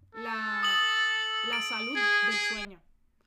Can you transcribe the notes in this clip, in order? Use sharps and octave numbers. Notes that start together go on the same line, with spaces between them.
A4
D#6 F#7
D7
G#4
G#4